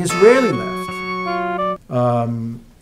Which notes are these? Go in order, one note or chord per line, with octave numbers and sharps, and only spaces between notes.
B3 A4 C#5 D#5
F#3
C#6
F#3 C#5
F4
D5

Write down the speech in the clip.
Israeli left um,